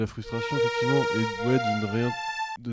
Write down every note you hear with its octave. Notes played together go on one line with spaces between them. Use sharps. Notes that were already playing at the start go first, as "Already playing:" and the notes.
A#4
F5
A5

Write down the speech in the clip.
la frustration effectivement, et ouais, de ne rien, de